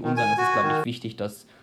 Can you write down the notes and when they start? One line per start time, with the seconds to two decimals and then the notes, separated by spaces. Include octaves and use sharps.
0.03 D#3
0.17 G#5
0.38 F#4
0.62 D#3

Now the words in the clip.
unseren ist es, glaube ich, wichtig, dass